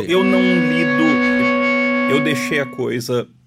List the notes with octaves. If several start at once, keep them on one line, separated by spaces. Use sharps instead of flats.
B3 C#5